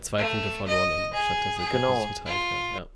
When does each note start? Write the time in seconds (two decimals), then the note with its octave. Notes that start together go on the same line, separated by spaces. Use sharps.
0.17 A3
0.67 D#5
1.13 G#4
1.58 G#4
2.26 F4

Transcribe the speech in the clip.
zwei Punkte verloren, anstatt dass sie Genau. geteilt werden. Ja,